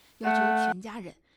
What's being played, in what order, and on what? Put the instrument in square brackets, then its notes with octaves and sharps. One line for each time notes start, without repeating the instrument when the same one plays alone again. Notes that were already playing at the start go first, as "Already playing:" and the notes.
[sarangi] A3 [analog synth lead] F#5